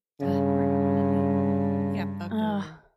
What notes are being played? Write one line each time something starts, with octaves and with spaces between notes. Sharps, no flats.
G2 C#3